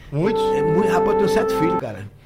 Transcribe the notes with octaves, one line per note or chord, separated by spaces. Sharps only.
G2 G3 C4 A4
A2 G3 C4